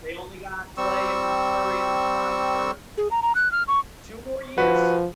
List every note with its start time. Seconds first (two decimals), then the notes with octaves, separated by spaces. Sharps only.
0.77 G3 C4 C#6 E6
2.98 G#4
3.11 A#5
3.22 A#5
3.35 F#6
3.52 F6
3.68 C#6
4.58 F3 F#4 B4